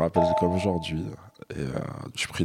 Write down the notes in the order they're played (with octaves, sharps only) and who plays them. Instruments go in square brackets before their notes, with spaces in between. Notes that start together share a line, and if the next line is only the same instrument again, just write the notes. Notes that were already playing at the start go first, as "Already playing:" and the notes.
[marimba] D#5 E5 G#5 A5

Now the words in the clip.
rappelle comme aujourd'hui. Et euh, j'ai pris